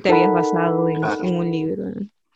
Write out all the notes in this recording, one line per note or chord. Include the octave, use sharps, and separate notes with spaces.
D#4 A4 A#4 F#5 B5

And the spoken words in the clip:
te habías basado en, un libro.